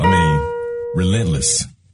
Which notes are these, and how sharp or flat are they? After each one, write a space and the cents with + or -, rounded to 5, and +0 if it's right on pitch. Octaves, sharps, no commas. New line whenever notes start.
A#4 +35